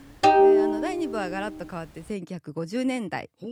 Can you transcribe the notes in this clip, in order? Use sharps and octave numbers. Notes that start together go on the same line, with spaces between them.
D#4 G4